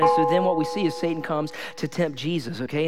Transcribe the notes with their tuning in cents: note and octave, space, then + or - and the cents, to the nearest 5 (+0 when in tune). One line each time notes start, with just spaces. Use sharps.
B4 -10 G#5 +0 C6 +0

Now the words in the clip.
And so then what we see is Satan comes to tempt Jesus, okay?